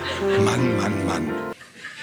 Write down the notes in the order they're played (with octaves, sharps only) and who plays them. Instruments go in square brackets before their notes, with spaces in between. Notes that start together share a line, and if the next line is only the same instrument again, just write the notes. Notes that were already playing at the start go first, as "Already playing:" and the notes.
Already playing: [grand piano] F2 C3 F3
[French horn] G3
[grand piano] A#2 G3 D4 F4 [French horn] F3
[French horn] E3
[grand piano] D3 A3 C4 F4 A#4